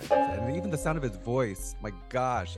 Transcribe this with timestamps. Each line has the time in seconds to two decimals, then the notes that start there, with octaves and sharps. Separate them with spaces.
0.11 C#4 E4 C5 D5 G#5